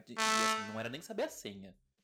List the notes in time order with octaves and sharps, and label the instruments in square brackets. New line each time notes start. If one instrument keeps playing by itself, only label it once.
[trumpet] A3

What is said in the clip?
e, assim, não era nem saber a senha.